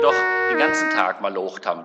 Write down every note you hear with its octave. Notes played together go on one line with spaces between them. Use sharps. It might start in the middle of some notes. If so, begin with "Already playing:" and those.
Already playing: A#4
F#4
D#4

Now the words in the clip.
doch den ganzen Tag mal locht haben.